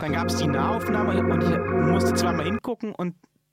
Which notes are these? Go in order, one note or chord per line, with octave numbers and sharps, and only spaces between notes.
F#2 F3 A#3 G#4
G#4
F4
F#2 F3 A#3 F#4
G#4
F#2 F3 A#3 F#4
G#4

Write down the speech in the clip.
Dann gab's die Nahaufnahme und ich musste zweimal hingucken und